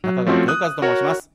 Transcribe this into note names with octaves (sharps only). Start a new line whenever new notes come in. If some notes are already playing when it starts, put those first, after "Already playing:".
F#3
F3 A3 C4 C#4 F4 F#4
D#6 F#6
F#4 A#4 C#5